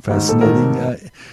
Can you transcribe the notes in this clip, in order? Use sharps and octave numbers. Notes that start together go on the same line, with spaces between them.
A1 G#2 D#3
A4
A1 G#2 D#3 A#4